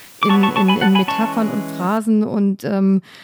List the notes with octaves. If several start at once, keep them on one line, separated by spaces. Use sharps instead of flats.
D6
F#3 B3 A5 C#6
A5 C#6
A5 C#6
G#5 B5
F#5 A5
G#5 B5
E3 G#3 C#4 A5 C#6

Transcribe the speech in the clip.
in, in, in Metaphern und Phrasen und ähm,